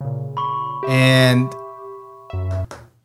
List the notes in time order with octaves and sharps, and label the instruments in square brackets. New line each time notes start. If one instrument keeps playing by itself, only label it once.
[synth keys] A#2 C#3
[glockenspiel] B5 C#6
[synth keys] G4 E5
F#2 E5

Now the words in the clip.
and